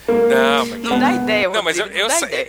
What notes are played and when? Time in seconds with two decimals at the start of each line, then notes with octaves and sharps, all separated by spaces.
0.08 A#3
0.91 B3